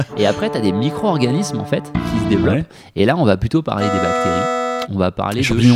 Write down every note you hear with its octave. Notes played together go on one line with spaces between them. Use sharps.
D3
A#1 E2 E4
B3 E5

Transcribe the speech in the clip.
et après, tu as des micro-organismes en fait qui se développent. Ouais. Et là, on va plutôt parler des bactéries. On va parler Les de champignons.